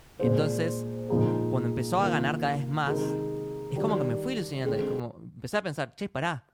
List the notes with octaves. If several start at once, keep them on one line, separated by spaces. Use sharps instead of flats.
A#2 G#3 D4 G#4 C5
A#2 F3 G#3 D#4 G#4
C3 D#3 A#3 F4 A#4
C3 D#3 G#3 D#4 A#4
D#3 G3 D4 G4
D3 G#3 C4